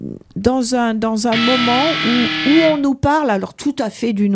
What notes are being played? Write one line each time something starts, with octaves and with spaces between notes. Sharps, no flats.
D#3 E5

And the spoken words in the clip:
dans, un, dans un moment où, où on nous parle, alors tout à fait d'une